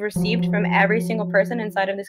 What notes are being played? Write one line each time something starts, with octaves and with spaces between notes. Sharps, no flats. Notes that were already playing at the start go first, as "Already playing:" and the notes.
F3 F#3